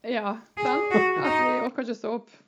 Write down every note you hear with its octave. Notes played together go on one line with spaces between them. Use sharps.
G#4
F#4
D#4